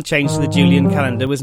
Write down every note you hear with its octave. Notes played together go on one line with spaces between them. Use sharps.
G#2 D#3
F3
G3